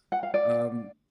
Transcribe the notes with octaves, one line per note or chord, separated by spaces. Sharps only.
F#5
F5
D5